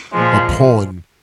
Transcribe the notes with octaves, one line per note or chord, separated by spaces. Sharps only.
A#2 F3 G#3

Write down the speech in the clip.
upon